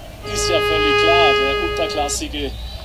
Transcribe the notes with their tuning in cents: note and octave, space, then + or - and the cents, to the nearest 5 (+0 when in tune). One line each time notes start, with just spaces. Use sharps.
G#4 -5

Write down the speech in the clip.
ist ja völlig klar, der unterklassige